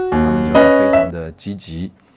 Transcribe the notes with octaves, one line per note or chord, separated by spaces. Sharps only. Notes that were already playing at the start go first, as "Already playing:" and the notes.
Already playing: F#4
D#2
C#4 B4 D#5
E5